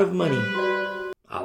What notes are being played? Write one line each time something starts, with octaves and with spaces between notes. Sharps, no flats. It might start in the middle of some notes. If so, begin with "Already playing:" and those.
G3 B4 C5
F#4 D5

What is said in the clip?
of money, a